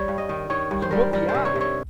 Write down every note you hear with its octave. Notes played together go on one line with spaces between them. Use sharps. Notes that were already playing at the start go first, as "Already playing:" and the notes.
Already playing: G3 C#5
G2
D#5
D#3
D#3 C#5
G2
C5
G3 A#4
C5
G3 A#4
C5
C3
C#5
C3
C#5